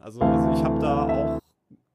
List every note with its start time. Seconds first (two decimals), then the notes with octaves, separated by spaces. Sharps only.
0.21 D2 C3 E3 A3 F5
0.87 F5
1.09 E5